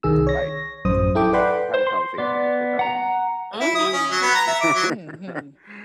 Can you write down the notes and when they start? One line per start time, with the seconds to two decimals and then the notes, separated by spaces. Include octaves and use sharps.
0.03 C2 D#3 G#4 E6
0.27 C#5 A#6
0.85 A1 F#2 C5 D#6
1.15 E4 A4 G5 D6
1.33 B4 D5 F#5 G5 B5 C6
1.74 C5
1.87 C6
2.18 B3 D5
2.79 F#5 A#5
3.61 E4
3.75 D#6
3.93 C#4
4.11 F#3
4.22 B3
4.34 A#5
4.47 E5
4.61 D6
4.75 F#3